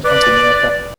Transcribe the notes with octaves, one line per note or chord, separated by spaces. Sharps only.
B4 D5